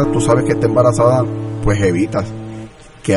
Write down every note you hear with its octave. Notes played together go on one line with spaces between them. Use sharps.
A2 D4 E4 A4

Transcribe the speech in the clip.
tú sabes que está embarazada, pues evitas que